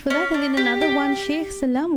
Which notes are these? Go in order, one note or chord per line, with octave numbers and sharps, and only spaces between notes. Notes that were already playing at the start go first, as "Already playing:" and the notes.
C#4
D4
G4
G4